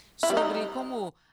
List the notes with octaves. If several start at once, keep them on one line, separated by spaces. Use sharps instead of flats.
E4
G3
D#4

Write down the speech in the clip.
sobre como